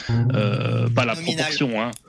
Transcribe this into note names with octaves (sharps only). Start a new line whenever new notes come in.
A#2
C3
A#2
C3
A#2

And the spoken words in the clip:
euh pas la proportion, hein,